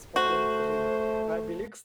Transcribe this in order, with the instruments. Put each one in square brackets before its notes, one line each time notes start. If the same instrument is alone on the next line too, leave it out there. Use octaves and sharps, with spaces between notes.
[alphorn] A3 [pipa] F#4 [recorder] C5